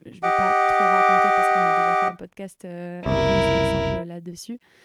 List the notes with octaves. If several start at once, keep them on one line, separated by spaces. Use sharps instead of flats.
G4 D#5 F#5 D6
F#1 C2 E4 A#4